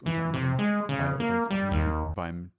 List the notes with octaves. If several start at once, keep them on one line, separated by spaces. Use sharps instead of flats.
E3
C3
G#3
C#3
A#3
G3
D#2